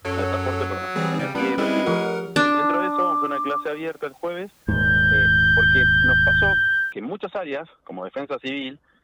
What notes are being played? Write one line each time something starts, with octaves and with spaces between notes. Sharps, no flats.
F#2 F#3 A4 C#5
E3 G3 C4 G#4
C#3 G3
G3 A#3 B3 C#4 B4 D7
G3 G#3 C4 E4
F3 F4 G4 A#4 F#5
D4 D6
D#1 G#2 G6